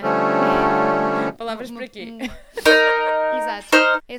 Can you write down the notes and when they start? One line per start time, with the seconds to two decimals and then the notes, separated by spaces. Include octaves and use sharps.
0.01 D3 F3 G3 A3 C#4
2.66 D#4 A#4
3.72 D#4 C5 F6